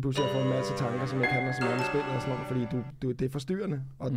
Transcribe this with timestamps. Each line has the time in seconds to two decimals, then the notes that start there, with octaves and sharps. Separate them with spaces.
0.16 G2 G#4 D5 B5
1.23 F#5 G#6 C7
1.61 F#3 D#4 G4 F6
1.79 F#3 G3 D4 A5 E7